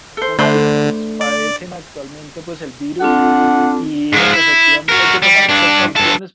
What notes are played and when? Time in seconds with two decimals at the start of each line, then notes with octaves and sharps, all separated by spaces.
0.17 A4 C5
0.39 D3 A3 D4 C5 B5
1.21 D5
3.00 C4 D4 F4 A4 F#5
4.13 G#2 F3
4.33 E4
4.89 F#4 A#4
5.22 G3
5.49 G2 D4
5.96 G2 A4